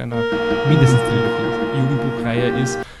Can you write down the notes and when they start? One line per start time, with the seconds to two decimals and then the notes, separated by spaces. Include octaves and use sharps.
0.14 A#3 A#4
0.32 B1
0.51 B1
0.69 B1
0.88 A#2
1.06 A#2
1.25 A#2
1.44 B1
1.62 B1
1.80 A#3
1.99 A#3
2.17 A#2
2.36 B1 G4
2.55 A#3